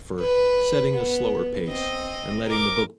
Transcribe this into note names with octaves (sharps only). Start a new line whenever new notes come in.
B4
B3
C4 D#5
A#4 D6